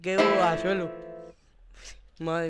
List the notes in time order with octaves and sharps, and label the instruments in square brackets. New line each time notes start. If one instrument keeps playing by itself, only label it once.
[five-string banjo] E3 F3 A3 E4